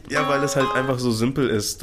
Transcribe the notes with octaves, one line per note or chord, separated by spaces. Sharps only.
C4 C#5
G#4 C5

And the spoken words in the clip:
ja, weil es halt einfach so simpel ist.